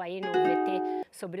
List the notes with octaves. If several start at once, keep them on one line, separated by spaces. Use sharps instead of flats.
G#4
F#4
D#4